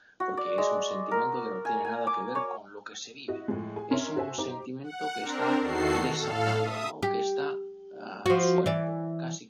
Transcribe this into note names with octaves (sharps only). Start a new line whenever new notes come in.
F#4
D5
G#3
A#4
G#5
G#5
D6
C#5
E4 F#4 D#5
A2 F3 G#3
G#4 G#5
C#4 D#4 A#4 C#5 E5 C6
F#4 A4 C5 E5 G#5
D#4 G4 C5 A#5 D6
F#5
C4 D4 A#4
E2 D#3 F#4 A4 C7
A2 A4 F5
E5 D#6
G4
F3 F#4
E3 D5